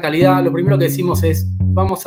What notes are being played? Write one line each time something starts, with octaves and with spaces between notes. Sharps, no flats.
C#3 C#4
C#3
F#2
F#2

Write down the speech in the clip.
calidad, lo primero que decimos es, vamos